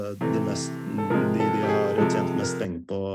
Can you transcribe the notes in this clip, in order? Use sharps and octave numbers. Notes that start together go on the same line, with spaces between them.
C3 E3 A3
A4
C3 F3 G#3 A#4
A4
G4
G#4
C3 F3 G#3 A4
A#4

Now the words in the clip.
de, mest, de de har tjent mest penger på